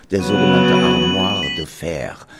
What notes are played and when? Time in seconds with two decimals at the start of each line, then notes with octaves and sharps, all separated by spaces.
0.20 C#3 F#3 B3 D#7
0.29 F#7
0.39 D#7
0.48 F#7
0.57 D#7
0.66 F#7
0.75 D#7
0.84 F#7
0.93 D#7
1.02 F#7
1.11 D#7
1.20 F#7
1.30 D#7
1.43 B6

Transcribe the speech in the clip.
Der sogenannte Armoire de Fer,